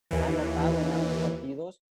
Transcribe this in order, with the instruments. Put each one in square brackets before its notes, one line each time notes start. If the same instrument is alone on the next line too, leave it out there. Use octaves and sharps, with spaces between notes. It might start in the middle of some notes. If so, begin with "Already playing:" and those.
[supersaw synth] D#2 E3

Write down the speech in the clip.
ha anotado en ambos partidos